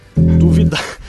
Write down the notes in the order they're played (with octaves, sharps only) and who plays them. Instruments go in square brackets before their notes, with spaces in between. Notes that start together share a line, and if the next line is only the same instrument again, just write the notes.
[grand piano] E1